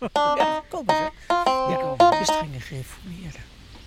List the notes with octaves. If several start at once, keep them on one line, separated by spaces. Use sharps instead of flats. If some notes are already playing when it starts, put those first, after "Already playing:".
D4
D#4
D#4
F4
C4
F4
D#4
D#4